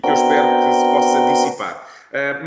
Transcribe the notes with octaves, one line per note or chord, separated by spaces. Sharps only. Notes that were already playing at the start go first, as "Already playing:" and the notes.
B3 C4 D4 F#4 A#4 G5